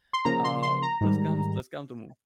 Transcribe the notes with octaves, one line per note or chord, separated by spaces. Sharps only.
C6
C#3 F3 A#3 A#5
C6
C6
A#5
G#2 D#3 G3